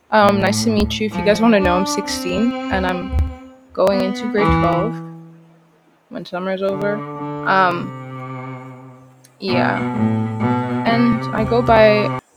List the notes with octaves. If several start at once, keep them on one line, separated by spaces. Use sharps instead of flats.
A2
F3
D4
C4
B3
E3
D3
D3
C3
B2
A2
B2
C3
C3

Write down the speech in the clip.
Um nice to meet you. If you guys want to know, I'm 16 and I'm going into grade 12 when summer's over. Um yeah. And I go by